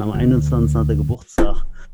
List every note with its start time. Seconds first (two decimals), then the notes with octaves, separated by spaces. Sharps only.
0.14 D2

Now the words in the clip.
Am 21. hat er Geburtstag